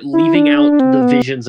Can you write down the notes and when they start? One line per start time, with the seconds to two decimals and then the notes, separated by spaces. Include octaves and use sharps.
0.13 E4
0.35 D4
0.57 D4
0.72 D4
0.79 C4
1.01 B3